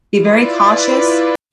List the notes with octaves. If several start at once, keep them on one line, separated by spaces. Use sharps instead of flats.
E4 F4 B4 D5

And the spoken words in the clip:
Be very cautious,